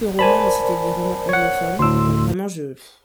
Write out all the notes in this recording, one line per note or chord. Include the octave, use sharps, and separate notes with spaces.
A#4 C5 D5 G#5 A5 B5
C#5 F#5
D2 A2 C6 E6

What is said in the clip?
romans, mais c'était des romans anglophones. Donc vraiment, je,